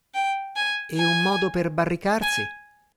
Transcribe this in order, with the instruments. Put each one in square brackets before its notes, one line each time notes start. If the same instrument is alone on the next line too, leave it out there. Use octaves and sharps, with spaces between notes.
[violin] G5
G#5
G#5
G#5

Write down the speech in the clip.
E un modo per barricarsi?